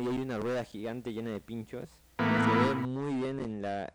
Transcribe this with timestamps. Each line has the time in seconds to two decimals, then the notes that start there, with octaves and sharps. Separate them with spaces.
2.19 A2 E3 A#3 B3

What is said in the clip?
Y hay una rueda gigante llena de pinchos y se ve muy bien en la,